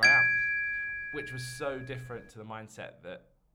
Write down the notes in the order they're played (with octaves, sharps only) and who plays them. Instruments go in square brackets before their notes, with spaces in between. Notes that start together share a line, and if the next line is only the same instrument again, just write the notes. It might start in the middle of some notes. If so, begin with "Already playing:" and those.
[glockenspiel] G#6 D7